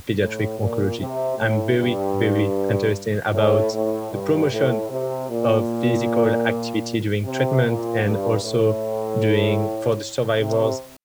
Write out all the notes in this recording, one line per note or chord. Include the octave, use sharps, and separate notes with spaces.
A2
A#2
C3
A2
G2
A2
A2
G2
A2
C3
A#2
C3
A#2
G2
A2
C3